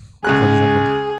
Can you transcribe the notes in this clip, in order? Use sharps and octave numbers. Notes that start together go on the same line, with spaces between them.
C#2 G#3 G#4 F#6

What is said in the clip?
A chodzi za mną.